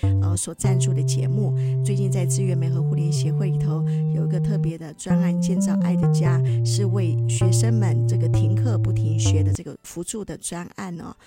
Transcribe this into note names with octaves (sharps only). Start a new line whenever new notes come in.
G2
C3
D3
C3
D3
D#3
F3
G3
F3
D#3
C3
A#2
A#2
A2
G2